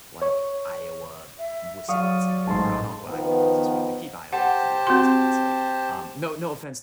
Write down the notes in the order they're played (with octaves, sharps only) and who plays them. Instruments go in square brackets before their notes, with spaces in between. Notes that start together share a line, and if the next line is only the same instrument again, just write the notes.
[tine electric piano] C#5 C#6
[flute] E5
[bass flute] F#3 [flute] D5 [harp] F5 C#6 D#6
[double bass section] A1 G#2 [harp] A5 C6
[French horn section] D#3 F3 B3
[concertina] G4 C5 A5 [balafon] F#5
[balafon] C4 F#4 C6